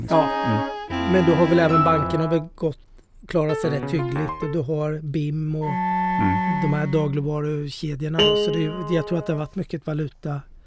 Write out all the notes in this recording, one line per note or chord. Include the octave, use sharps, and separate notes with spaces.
C#4 D#4 G#4
F2 F3 C4 E4
E3 E5 E6
A4
B2
C#3
F4
D#2
C6
A4
F#3 A5
G#3 F7 F#7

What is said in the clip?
Liksom. Ja. Mm. Men då har väl även bankerna gått klarat sig rätt hyggligt. Du har BIM och mm. de här dagligvarukedjorna då. Så det, jag tror att det har varit mycket valuta